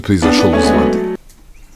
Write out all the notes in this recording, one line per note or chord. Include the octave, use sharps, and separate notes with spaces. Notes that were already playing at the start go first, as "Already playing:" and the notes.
B3 D4
B3 D4
A3 C#4
G#3 B3
F#3 A3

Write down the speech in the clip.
произошел из воды.